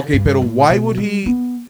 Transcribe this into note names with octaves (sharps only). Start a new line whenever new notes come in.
G2
A2
B2
G3
B3